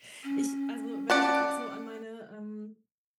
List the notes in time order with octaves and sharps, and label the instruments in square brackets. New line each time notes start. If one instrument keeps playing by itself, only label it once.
[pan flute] C#4
[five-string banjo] D5 F#5 A5